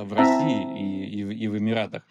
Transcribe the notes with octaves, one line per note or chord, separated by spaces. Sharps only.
C4 E4 E5 F#5 A5 A#5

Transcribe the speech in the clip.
в России и, и, и в Эмиратах.